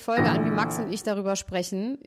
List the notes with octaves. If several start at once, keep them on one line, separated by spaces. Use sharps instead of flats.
A#1 D3 E3 A#6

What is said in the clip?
Folge an, wie Max und ich darüber sprechen.